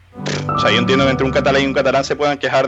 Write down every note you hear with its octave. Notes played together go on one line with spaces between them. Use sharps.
G2 D3 G3 B3
E6
A2 F#3 B3 D6
D2 C3 G3 B3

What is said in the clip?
pff, o sea, yo entiendo que entre un catalán y un catalán se puedan quejar